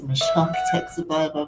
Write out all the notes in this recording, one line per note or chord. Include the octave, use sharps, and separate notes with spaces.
E5
F#5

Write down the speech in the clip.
I'm a shark attack survivor.